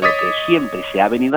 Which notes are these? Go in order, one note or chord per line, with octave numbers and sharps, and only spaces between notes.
C#5 D#5 D6 D#6 A6 B6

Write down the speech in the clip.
lo que siempre se ha venido